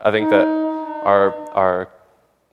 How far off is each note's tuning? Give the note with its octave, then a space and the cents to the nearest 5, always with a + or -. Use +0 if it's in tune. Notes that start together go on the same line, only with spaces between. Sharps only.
D#4 +20
D#4 -45